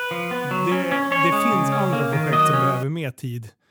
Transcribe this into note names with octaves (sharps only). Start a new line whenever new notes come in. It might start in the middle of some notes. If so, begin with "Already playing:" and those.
Already playing: B4
F3
B3
F#3
C#4
C#4
C#4 C#5
G#3
C#3
C#4
A#3
D#3
F#3 D#5
C#4